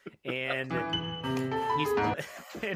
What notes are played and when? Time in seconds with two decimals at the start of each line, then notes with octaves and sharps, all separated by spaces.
0.70 E3
0.93 F#7
1.24 C3
1.51 A4
1.69 B5
1.85 G#4
1.97 G#2